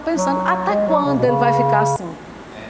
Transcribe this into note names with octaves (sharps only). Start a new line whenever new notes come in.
F#3
G#3
F#3
C#3
B2
C#3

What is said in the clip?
pensando, até quando ele vai ficar assim?